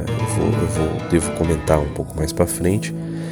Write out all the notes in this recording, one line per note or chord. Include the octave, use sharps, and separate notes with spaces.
A#2
A2
G#2
A2
D2 D3
D#2 D#3
E2 E3
D2 D3
C#3
C3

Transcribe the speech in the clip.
eu, vou, eu vou, devo comentar um pouco mais para frente